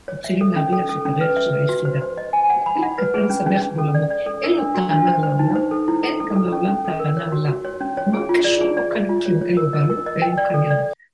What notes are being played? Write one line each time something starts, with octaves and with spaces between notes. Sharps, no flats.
C#5
E5
A4
C#4
A4
A4
C#4
B4
E5
B4
F#4
C5
C5
D#5
G#5
F#5
B5
F#5
B4
G#4
C#4
C#4
C#4
A4
D5
D5
A4
A#4
D4
F#4
D4
C5
C5
D#4
C5
A4
E4
A4
A4
A4
C#4
C#4
A4
A#4
C#5
F#4
F#4
C#5
C#4
C#5
G#4
F4
D5
G#4
D5
E5
F4
C#5
C#5
A#4
D#5
A#4
D#5
G5
D5
A4
D5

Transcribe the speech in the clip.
מתחילים להריח את הריח של היחידה. ילד קטן שמח בעולמו, אין לו טענה על העולם, אין גם לעולם טענה עליו. מה קשור לו כאן כלום? אין לו בעלות ואין לו קניינות.